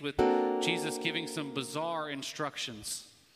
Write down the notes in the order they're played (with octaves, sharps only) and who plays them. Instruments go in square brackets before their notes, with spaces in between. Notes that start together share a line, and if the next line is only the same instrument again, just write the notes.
[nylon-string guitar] A#3 C4 D4 F#4 A4